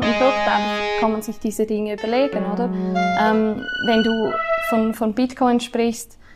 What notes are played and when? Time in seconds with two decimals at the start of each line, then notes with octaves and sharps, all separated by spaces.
0.03 G#4 D#5
1.98 A4
2.33 F#3 G#3
2.94 F5
3.26 B4
3.58 F#6
4.23 E5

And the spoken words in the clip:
Und dort, glaube ich, kann man sich diese Dinge überlegen, oder? Ähm, wenn du von, von Bitcoin sprichst,